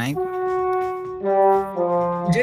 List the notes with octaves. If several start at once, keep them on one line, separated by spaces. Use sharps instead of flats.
F#4
G3
F3